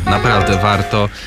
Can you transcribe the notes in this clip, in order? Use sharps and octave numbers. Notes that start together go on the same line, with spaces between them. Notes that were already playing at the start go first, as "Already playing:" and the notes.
F#4
G#4
D5
C5
F5